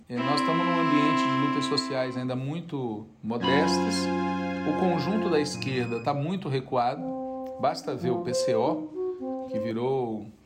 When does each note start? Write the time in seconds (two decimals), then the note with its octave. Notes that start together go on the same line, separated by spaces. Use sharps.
0.16 C4 E4
3.40 F#2 F4 C5 G#5 B5
5.52 A#2 D#7
6.96 C4
7.84 D4
8.00 F3
8.29 C5
8.65 D#4
8.94 F#4
9.20 C4
9.49 C5